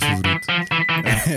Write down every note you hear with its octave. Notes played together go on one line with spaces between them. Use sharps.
D3
E3
F3
E3
E3
A2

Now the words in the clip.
favorito.